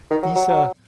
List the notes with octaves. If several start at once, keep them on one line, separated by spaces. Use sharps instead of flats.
D#3
F#3
F#3
F#3